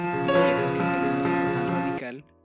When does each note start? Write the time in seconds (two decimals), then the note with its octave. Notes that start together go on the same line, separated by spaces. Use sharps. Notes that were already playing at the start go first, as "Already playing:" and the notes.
Already playing: F3
0.13 C#3
0.28 C#5
0.35 F3 B4
0.57 C#3
0.80 F3
1.02 C#3
1.25 F3
1.47 C#3
1.69 F3